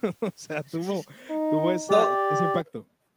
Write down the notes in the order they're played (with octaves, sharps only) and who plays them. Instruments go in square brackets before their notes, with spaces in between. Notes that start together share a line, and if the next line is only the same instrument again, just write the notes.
[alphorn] D#4
[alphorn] G4 [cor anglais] D5